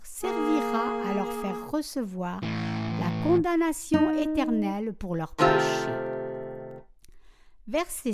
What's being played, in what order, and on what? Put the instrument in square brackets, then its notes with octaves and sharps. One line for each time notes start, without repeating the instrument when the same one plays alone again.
[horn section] A#3 G#4
[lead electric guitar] A2 E3
[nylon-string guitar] D#4
[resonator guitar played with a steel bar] C3 D#3 A3 C4 F4 G4